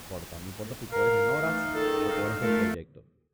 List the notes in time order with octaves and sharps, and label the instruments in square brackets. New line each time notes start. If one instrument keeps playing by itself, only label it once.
[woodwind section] A#4 [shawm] F5
[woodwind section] E3 A3 [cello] D#4
[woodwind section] C#2 D#3 A4
[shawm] F5
[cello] A3 [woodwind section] F4 A4 A#4